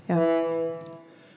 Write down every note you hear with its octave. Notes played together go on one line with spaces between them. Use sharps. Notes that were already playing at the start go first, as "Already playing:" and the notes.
E3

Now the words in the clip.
Jā.